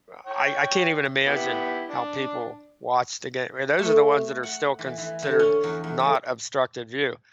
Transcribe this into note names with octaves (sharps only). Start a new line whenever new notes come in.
C#5 G5
B3 E4 G4
D4
A3
F#5
E3
E3
D3
C#4
E2
E2
A3